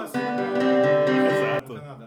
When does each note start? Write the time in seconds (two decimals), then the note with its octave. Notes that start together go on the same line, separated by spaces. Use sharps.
0.14 D3 B3
0.38 G3
0.55 B3
0.60 G3 C4
0.83 D3
1.07 G3 C4
1.30 D3